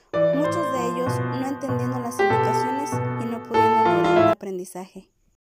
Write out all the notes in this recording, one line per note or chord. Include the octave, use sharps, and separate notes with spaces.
E3 D5
D5
A2 C5
F3
B2
B2
G4
B2 A4
B2
A2 A4
E3 F4
F4
A2 E4